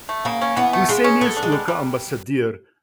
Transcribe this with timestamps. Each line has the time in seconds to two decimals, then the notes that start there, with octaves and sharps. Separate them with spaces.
0.09 A3
0.25 C#3 A#3
0.41 C#4
0.56 E3 B3
0.73 A3
0.89 C#3 G#3
1.04 C#4
1.21 A3 B3
1.37 D4
1.43 G#3
1.52 G3
1.68 G3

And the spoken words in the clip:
Husseini is ook 'n ambassadeur